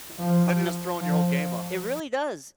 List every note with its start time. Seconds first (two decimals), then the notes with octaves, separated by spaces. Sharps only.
0.19 F3
1.01 F3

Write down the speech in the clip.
Then it's just throwing your whole game off. it really does.